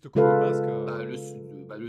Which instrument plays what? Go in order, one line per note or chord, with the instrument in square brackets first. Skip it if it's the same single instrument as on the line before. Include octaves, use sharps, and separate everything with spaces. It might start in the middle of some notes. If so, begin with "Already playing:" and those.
[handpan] C#3 G#3 F4 A4 B4 F5